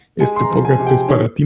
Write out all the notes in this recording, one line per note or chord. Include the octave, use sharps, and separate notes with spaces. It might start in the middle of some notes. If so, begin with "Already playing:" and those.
G#3 G#5
C6
A#5
F3
G#5
C3
G5
D#3 C#5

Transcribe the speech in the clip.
Este podcast es para ti.